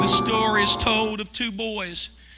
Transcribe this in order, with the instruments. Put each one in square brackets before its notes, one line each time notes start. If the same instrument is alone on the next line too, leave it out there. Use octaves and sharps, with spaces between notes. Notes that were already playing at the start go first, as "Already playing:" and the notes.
Already playing: [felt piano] C#2 B2 G3 C#6
D6
C#6
C6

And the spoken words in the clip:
The story is told of two boys.